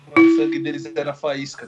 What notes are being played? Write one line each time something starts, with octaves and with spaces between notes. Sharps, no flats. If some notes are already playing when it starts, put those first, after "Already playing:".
E4